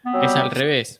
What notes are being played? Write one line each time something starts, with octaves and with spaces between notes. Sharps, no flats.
F#3 G3 B3 C4 G4